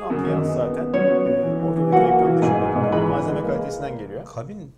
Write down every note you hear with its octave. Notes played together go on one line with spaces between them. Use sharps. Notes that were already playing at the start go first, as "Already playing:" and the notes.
Already playing: G#4
F#2
D#3
B3
B3
B3
F#3 C#4 C#5
B3
B3
E3
E3
E3
A#3 F#4 F#5
A#3
E3
G#2 G#4 G#5
G#3
G#2
E3 B4 B5
E3
G#3
A#3